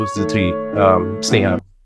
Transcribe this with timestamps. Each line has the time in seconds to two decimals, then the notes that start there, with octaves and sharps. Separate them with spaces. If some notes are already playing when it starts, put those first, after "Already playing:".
Already playing: C#5
0.16 D#3 A3
0.73 D#3 A3
1.28 A2 E3 B3